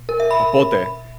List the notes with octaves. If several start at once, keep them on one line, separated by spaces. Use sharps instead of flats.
A#4
E5
B5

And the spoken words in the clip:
Οπότε,